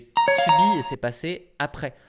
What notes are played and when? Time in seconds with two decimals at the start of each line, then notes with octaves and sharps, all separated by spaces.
0.17 A#5
0.28 C#5
0.38 F5
0.49 A#5